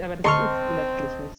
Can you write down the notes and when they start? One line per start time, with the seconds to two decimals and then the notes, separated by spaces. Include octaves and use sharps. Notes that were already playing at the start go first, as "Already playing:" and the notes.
0.25 D2 C4 D#5 A5 C6 C#6 F6